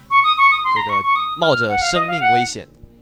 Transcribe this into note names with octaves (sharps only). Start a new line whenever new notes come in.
C#6
D#6
C#6
D#6
C6
A#5
C#6
C#6
D#6
F6
F#5
F5
D#5
F5
F#5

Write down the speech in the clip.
这个冒着生命危险，